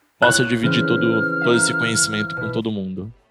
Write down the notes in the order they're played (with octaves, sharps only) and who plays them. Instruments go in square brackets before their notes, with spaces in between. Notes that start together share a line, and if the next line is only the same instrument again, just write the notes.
[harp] E4 F4 C#5 [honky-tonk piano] F#6
[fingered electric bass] C#3 [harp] E3 C4 [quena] F6
[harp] A#4 E5 F5
B2 E4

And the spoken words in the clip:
possa dividir todo, todo esse conhecimento com todo mundo.